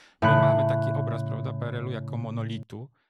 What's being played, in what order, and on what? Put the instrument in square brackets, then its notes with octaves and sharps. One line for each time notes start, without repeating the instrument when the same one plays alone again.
[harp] A2 C#3 F#6